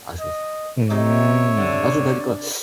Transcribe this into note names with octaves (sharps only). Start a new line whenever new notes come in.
D#5
C3 D#4 C#5 E5
D3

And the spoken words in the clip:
아쉬웠어요. 음. 나중에 가니까